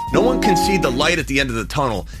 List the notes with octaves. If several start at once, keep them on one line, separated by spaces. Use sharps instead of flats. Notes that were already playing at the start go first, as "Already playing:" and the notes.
Already playing: A#5
F#3 C#4 E4
G#5